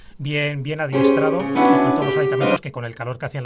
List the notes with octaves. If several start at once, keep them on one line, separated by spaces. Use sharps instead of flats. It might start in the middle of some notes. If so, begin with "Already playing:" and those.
C#4 G4 G#4 C5
C#3
B3 C#4 D4 E4 F#4
G4
G3 C4 D4 C5 D#5 F5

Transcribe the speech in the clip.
bien, bien adiestrado y con todos los aditamentos que con el calor que hacía en